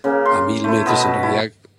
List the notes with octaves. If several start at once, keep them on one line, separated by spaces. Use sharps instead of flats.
C#3 A#3
C6
A3 E4
B2 D#5 A5 B5
E4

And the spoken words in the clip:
a mil metros en realidad